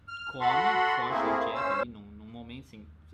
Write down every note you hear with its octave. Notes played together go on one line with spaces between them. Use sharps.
F6
F#4 A4 F#5 B5 C6
A3 A#3 C4 E4 G#4
C#4 C5 E6